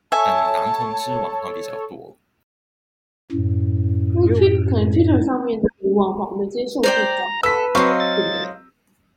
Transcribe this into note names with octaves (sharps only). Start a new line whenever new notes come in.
A4 C#5 E5 G#5 A5
F#2 A2
C5 D5 G5 A#5
A4 B4 E6 B6
F#3 C4 D#5 F5 C#6
A6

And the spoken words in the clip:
嗯，男同志网黄比较多。因为 Twitter 可能 Twitter 上面的网黄的接受度比较高，对不对？